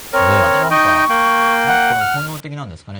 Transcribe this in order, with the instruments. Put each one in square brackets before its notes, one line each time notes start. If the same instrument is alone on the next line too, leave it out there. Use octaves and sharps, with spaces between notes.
[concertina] C4 A#4 [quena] C#5
[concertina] D#4 D#5 G5 [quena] C#6
[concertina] A#3 G5
[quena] F#5
[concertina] F6